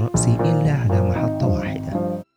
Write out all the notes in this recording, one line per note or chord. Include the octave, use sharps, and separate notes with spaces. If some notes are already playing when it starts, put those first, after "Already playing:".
Already playing: F4
A#1
A#2 F3
A#1
A#2 F3
G#1 D#4
G2 F3
G#1
G2 F3